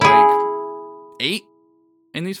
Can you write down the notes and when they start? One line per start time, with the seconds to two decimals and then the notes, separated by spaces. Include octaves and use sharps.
0.01 E4 G#4